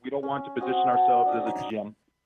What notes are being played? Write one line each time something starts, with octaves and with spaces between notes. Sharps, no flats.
C#4
C4 F#4 D#5 G#5
F#5 G5 A5
D4 D#5
C#4 D#4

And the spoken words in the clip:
We don't want to position ourselves as a gym.